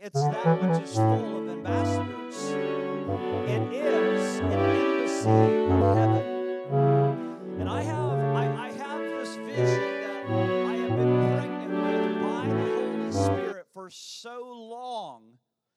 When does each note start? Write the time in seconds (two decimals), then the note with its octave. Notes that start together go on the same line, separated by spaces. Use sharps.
0.15 C#3
0.22 D3 C#4 F#4 A4 D5
0.45 E3
0.61 F#3
0.69 E3
0.93 A2 D3 A3 C#4 E4
1.64 G2 B3 E4 B4
2.36 D3 G3 C#4 F#4 C#5
3.08 G2 F#3 B3 D4 F#4 A4
3.32 G2
3.46 B2
3.56 A2
3.79 G3 B3 E4 A4 C#5
4.42 F#2
4.51 G2 C#4 E4 G4 D5
5.23 A2 A3 D4 F#4 A4
5.68 F#2
5.81 G2
5.94 A2 B3 F#4 C#5
6.66 C#3 E3 G3 B3 E4
7.38 D3 F#3 B3
7.57 F#2
7.70 G2
7.83 A2
7.96 B2
8.10 C#3 A3 D4 G4 C#5
8.82 A3 E4 A4 C#5
9.53 B2 C#4 G4 B4 D5
10.25 A2 F#3 B3 F#4 C#5
10.89 A2
10.96 B2 F#3 B3 D4
11.67 F#3 A3 D4 G4
12.40 A2 E3 A3 C#4 F#4
13.11 G2 F#3 C#4 G4